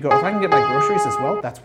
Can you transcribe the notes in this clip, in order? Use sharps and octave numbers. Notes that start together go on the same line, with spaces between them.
G#4
G#4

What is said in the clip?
go, if I can get my groceries as well, that's